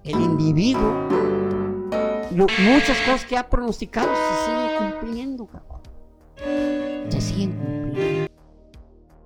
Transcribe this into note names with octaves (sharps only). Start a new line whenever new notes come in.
G#2 G#3 A#3 E4 F#4
B2 D#3 C#4 E4
G1 G2 F#3 G3 F4 A4 B4
A3 B3 C#4 A4 D#5
A3 A#3
D#4 B4
B3 D4 C#5
A2 E3 G#3
D3
D#3 F4 G4